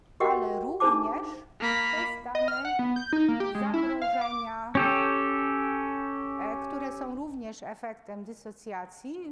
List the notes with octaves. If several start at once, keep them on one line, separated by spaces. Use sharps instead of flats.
F#4 G4 A#4 D#5 F#5 G5
D4 D#4 G#4 C5 A5 D6
A#3 B5
D#5
F6
F#5
B3
G6
D#4
A#3
G4
G#3
E4
F5
D6
C#4 G4 A4